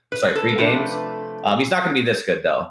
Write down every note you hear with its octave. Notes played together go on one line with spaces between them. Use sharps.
B4
A4
A#4
C3 F3 A3 D4 B4